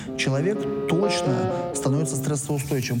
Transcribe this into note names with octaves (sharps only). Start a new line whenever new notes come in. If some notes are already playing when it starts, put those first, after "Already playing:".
C3
C#3
F3
F#3
F3
C#3
C3